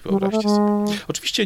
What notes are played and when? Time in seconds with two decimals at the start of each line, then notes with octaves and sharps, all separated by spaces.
0.09 G3
0.20 G3
0.32 A3
0.43 G#3